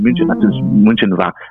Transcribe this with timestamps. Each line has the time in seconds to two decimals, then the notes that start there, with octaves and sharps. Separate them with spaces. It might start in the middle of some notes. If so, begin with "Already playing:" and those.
0.09 F3
0.19 E4
0.29 A#3
0.40 G#3
0.50 C3